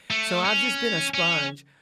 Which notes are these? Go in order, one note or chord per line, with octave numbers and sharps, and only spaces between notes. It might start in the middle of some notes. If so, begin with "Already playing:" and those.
A3
C#4
C#4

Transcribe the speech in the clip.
So I've just been a sponge